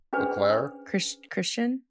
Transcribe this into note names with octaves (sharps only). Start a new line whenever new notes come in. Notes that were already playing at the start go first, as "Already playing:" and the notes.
C#4 D4 G#4 B4 C5